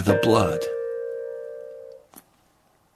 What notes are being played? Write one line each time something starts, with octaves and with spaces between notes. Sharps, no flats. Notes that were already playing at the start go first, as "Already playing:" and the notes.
A#4 C5 D5